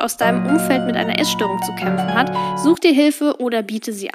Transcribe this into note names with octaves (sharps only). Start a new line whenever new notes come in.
A#2 F#3 D#5
F5
F#5
A#5
B5
A#5
F#5
D3 F#3 F5
F#5
G#5
B5